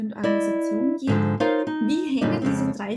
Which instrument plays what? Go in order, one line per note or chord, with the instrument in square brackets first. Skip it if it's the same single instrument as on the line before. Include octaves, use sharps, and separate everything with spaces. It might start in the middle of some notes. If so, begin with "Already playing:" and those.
[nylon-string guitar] E4 D5 D#5
G#2 D3 F3
D#4 F4 A#4 C5 C#5 F5
D#4
F#2 A#2 D3 G3 D#4
F2 C#3 G#3 C4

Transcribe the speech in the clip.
und Organisation geht. Wie hängen diese drei